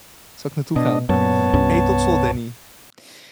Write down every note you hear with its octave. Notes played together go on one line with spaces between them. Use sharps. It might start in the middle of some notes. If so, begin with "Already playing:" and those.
B2 D4 D#5
F#2 A#2 B3 C#5 A5
C2 G2 C#4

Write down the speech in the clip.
zal ik naartoe gaan. Nee. hey, tot slot Danny.